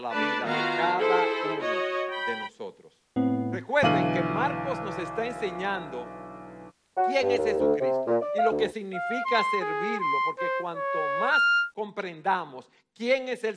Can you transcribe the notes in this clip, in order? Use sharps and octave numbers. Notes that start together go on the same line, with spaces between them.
A3 D4 B4 D5 A5
D#3 B3 F4 F#4 F5 A#5
E4 G#4 A4 C5
F#4 C#5 D#5
G5 B5
A2 B3 C4
B1 D3 E3 F5 D#7 F#7
F#4
G2
D#2
D2
C3
A#2
D5
F5
D2
F5
C6
G#4
C6
C5
C#5
F6